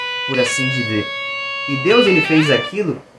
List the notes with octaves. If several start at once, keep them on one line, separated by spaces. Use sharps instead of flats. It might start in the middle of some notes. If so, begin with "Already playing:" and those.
Already playing: B4
B4
C#5
B4
A4
G4
D5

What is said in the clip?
por assim dizer. E Deus ele fez aquilo